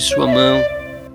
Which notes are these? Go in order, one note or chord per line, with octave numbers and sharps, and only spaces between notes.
C#5
E5
D5